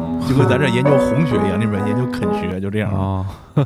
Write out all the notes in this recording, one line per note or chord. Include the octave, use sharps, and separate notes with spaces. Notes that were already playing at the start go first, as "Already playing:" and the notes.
Already playing: E2
F#3
B3 C#5
G#3
B3
G#3